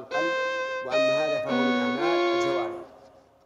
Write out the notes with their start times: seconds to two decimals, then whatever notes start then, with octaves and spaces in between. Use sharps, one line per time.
0.12 C5
0.92 D#5
1.48 B3 C#5
2.00 F4 C#5